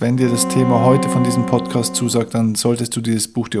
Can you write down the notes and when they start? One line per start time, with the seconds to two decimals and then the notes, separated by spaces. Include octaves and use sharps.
0.17 F#3 C4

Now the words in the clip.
Wenn dir das Thema heute von diesem Podcast zusagt, dann solltest du dieses Buch dir